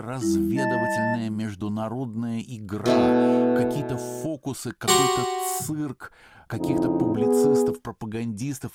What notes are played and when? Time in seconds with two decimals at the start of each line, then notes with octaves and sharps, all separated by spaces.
0.21 G3 E4
0.57 D#5 A5 A6
2.86 B2 A3 B3 E4
4.88 F#4 G4 F#5 A#5 C6 C#6
6.58 F2 C#3 D#4 E4
7.16 B3 G#4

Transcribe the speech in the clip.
разведывательная международная игра, какие-то фокусы, какой-то цирк каких-то публицистов, пропагандистов